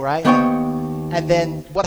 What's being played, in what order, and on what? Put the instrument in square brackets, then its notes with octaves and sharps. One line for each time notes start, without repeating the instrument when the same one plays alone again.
[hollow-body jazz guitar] D#2 B3 C5 C#5 F#5 G5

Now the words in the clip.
right now. And then what